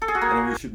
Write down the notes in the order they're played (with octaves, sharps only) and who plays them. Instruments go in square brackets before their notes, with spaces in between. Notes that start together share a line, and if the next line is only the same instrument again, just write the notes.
[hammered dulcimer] A4
G#4
F#4
A#3